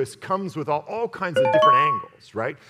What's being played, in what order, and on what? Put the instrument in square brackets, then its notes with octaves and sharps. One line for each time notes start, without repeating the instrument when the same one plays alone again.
[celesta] C5
A5
D#5
C#6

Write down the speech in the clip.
us comes with all, all, kinds of different angles, right?